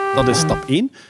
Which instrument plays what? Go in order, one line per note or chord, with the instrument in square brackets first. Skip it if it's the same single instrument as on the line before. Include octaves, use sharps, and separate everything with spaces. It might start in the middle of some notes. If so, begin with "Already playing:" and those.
Already playing: [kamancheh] G4
[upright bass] A#2
C#3
E3
D#3
D3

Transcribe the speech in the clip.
Dat is stap één.